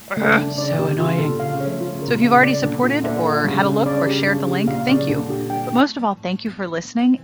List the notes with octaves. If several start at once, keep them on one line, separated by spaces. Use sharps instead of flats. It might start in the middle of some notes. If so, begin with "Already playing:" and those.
C#3 A3
D4
C#3 D5
A#2 D3
G4
C#3
C#3 F4
A#2 D3 A4
C#3 F5
C#3
C#5
F3 A3
F4
C#3
A#4
A#2
C#3 F5
D5
A#2 D3 D4
F4
A#2 D3 E5
A4
C#3 G3
C#3 D4
C#3 D5
G4
C#3 D4
G4
A#2 F5
C#3 D5
A#2 D3 D4
G4
G5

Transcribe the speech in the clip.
Ugh, so annoying. So if you've already supported or had a look or shared the link, thank you. But most of all, thank you for listening.